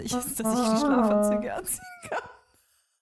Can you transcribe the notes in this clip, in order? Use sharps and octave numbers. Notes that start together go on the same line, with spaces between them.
B3
A3
B3
A3
D4
C#4
B3
A3
G#3